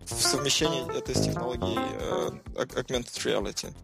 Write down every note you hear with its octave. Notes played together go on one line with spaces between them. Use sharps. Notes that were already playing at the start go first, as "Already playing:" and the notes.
A#2
F4
D5
E3
A4
G#1
F3
F#2
C4
F#3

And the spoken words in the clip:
в совмещении этой с технологией э, augmented reality.